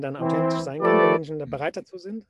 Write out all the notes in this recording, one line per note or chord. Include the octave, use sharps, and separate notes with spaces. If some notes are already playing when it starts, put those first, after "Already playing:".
E3 C4
F3 A3 G4 A4 B4 D5